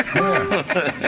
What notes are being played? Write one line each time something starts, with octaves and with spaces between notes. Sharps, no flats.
G4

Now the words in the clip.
yeah,